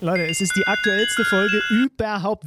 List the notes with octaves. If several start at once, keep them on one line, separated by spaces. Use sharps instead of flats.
C7
F7
F#6
F#6
G#6
F#7
F6
F#6
E7
F#6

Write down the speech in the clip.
Leute, es ist die aktuellste Folge überhaupt.